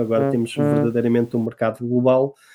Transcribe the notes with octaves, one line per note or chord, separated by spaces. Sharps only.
C#3
D3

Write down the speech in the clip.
Agora temos verdadeiramente um mercado global